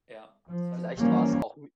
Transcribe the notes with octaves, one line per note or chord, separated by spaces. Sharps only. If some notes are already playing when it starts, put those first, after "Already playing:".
F3
E3 F3 G3 A#3 C#4